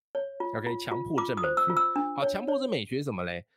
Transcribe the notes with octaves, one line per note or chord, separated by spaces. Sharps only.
C#5
F4
F4
F4
F4 D6
D#6
C5
E6
F4
E6
D4
C#5
C#5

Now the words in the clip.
OK，强迫症美学。好，强迫症美学什么嘞？